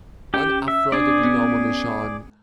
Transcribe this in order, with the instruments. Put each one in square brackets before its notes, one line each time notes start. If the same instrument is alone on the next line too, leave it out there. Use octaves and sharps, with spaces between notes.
[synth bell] C#4 E7 [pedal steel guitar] G4 G5
[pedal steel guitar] E5
[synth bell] C4 D4 [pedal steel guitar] G#4 D5
[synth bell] B3 C#4